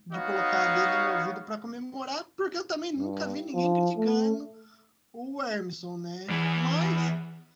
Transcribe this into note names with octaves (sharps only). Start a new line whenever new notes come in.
B3 D#4 F#4 C#5 D#5 F5
G2
F3
A3
E2 E3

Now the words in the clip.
De colocar dedo no ouvido para comemorar, porque eu também nunca vi ninguém criticando o Emerson, né? Mas